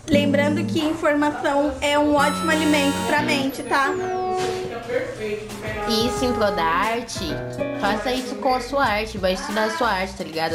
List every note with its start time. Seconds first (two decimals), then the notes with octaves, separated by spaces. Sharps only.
0.13 A2 G3 G#3 A#3
2.19 F#2 F#3 E6
2.50 C#4 A#4
3.19 B2 F#3
3.85 F#4
5.74 G#4
7.15 E4 F4
7.29 B2 G5
7.58 C#4 B4 D5
7.84 A3 B3 A4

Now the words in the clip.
Lembrando que informação é um ótimo alimento pra mente, tá? E isso em prol da arte, faça isso com a sua arte, vai estudar a sua arte, tá ligado?